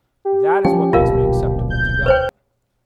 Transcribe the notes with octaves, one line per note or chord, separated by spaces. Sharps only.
G4
F3 C#4 G5
D1 A#1 B2 F4 A#4 F5
G6
B4 C5 G5